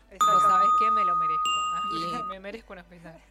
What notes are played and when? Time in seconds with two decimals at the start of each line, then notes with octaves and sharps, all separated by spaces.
0.21 D#6
1.45 F7